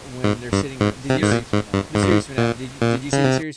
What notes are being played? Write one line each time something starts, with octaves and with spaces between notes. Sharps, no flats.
G#2
G2
G#2
C3
G#2
A#2
G#2
G2
G#2
G2
G#2
A#2
A#2
C#3
C3